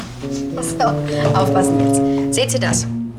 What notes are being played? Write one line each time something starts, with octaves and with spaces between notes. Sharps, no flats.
C#3
E3
D3
D3
C#3